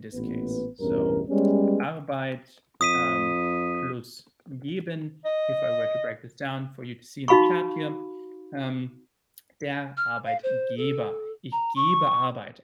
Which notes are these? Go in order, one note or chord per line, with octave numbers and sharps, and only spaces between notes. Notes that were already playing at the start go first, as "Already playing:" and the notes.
A1 A#2 B3 B4
A1 E2 G2 B2 C#4 A#4
G3 G#3 B3 C#4
F2 D#6 B6 D#7
D#5
D#4 F#4 F5 B5 C#6
F6
F5
C5
A4
A#5
C#6